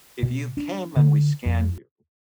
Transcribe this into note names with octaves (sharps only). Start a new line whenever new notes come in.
B2
D4
D3
F2